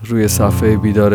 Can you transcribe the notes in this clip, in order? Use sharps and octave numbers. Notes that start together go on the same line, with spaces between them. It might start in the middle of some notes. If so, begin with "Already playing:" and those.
A#1 F2